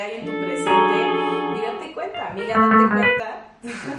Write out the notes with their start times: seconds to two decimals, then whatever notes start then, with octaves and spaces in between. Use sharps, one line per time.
0.22 F3 C#4 D4 A4
0.67 F#3 G#4
2.14 F5
2.39 A#4
2.55 A3
2.71 A3
2.91 G#3
3.03 B4